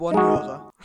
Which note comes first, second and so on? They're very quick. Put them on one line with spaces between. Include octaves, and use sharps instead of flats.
D#4 G#3 F#4